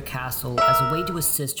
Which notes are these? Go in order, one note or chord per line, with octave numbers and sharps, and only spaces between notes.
A#4 E5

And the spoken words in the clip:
Castle, as a way to assist